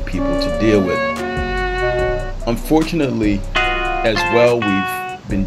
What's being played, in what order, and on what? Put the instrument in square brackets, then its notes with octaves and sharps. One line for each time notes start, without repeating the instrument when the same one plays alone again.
[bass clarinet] C#4 [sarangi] D5
[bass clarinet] D#2
[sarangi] C#5
F#4
[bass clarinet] B2
[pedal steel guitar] F4 F#4 D#5 F5 F#5
F4 C5 A5
F#4